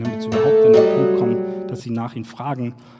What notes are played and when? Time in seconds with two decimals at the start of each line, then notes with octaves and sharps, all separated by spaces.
0.05 A3
0.32 A3 A#3
0.74 F#3 G3 D#5